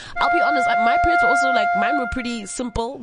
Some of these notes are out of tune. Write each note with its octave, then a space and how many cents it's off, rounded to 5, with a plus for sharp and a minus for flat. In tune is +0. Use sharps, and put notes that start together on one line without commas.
F5 +5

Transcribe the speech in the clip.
I'll be honest, my periods were also like, mine were pretty simple mm.